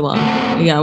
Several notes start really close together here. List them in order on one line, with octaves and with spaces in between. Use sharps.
A3 F#4 A#3 C4